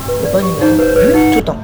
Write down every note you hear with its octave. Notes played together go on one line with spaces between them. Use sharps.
B4
D5
G4
D#4 C5
B4 C5
B4 C#5
D#4 F#5